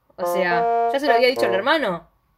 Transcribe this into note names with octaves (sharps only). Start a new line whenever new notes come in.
F3
A#3
A#3
A#2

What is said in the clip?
O sea, ya se lo había dicho el hermano.